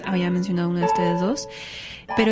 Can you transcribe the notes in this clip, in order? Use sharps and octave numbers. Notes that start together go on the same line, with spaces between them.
C#4 B4
A4 C#5 A5 B5
D5 G5 G#5 B5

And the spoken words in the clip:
había mencionado uno de ustedes dos. Pero